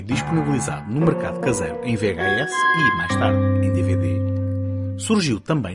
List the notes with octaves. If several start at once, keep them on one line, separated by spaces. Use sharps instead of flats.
D2
F3 A#3 C#5
A#3 B4
F#4 G#6
C6 G#6
G2 C4 C5 D6 A#6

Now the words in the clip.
disponibilizado no mercado caseiro em VHS e, mais tarde, em DVD, surgiu também